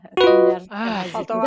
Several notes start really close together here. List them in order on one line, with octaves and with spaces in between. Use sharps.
F#4 B4 F4 D#5